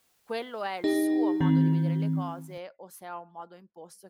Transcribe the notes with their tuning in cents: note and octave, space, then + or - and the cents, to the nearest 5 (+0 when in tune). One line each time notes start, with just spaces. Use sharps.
D#4 +0 G4 +30
D#3 +35 C4 +0